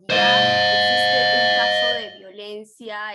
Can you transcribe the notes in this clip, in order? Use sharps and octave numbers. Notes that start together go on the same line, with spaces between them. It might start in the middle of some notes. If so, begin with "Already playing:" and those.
C5 D#5